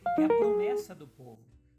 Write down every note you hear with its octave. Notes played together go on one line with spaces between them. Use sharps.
F5
D#4
A#4
G#4